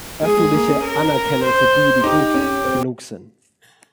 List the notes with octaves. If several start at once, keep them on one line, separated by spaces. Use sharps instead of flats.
G#3 G#4
G#3
A#3
C#4
A#4
C5
D#4 G4
C#4
C4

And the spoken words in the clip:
öffentliche Anerkennung für die, die gut genug sind.